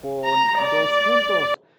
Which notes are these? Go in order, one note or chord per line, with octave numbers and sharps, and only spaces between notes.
A#5
D5